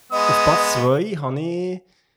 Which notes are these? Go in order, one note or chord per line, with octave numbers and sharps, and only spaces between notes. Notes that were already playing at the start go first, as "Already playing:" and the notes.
G#3 B3 D#5 D#6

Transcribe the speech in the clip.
auf Platz 2 habe ich